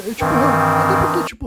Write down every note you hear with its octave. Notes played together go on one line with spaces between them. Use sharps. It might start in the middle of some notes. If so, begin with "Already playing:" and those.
G2 D#3 E3 C4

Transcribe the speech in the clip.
Eu, tipo, não, até porque, tipo,